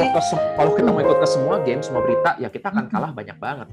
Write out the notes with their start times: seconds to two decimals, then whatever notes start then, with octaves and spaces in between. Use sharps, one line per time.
0.03 G5
0.14 F5
0.36 D#5
0.60 G#4
0.81 A#4
0.98 C#5
1.04 C5
1.50 A#4
1.95 C5
2.08 C5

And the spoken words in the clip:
mau ikut kalau kita mau ikut ke semua game, semua berita, ya kita akan kalah banyak banget.